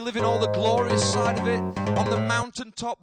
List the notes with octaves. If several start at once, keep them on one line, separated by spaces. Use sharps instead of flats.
G#2
G2
G#2
G2
G#2
G2
F#2
G2
G#2
G2
G#2
A2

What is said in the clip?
live in all the glorious side of it. On the mountaintop,